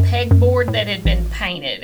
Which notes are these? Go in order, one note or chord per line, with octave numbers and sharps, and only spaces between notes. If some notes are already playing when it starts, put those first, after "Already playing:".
Already playing: F#2
F#2
A2
A1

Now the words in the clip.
pegboard that had been painted.